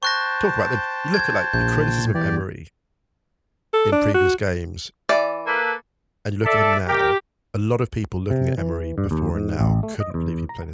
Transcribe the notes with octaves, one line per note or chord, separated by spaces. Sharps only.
C5 G5 A5 C#6 F#6 A#6
G#6
A#1 G6
E2 G4 D5
A4
D4
F#4
E3 D5
A#3 A4 B4
A4 D5 E5
G4 A#4
C3
E3
G2
D#2
G#2
A1
A3
D#5
E2
A#5